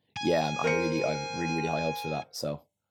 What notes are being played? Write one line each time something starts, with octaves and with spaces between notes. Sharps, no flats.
G#5
A#4 C5 C#7